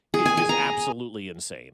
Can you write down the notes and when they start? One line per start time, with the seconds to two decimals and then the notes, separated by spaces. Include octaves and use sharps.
0.14 G#4
0.26 G#5
0.37 G#5
0.49 A#5